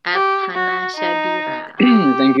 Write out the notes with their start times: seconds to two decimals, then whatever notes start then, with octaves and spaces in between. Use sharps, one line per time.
0.15 G4
0.55 F#4
0.96 D#4
1.80 G4